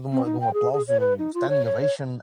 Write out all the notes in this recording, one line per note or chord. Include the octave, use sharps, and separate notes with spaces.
C4
D#4
G5
G#4
G#4
C#5
B4
D#4
F4
C#5
C#5
C#5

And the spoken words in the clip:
de, uma, de um aplauso, standing ovation,